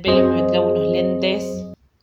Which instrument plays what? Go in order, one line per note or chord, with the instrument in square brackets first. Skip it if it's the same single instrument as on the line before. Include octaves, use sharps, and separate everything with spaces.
[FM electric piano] F#2 F#3 C4 G#4 C5 D#5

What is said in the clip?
pelo y me clavo unos lentes.